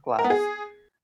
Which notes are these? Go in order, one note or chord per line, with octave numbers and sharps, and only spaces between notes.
A#4
B3
G#4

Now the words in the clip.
claras.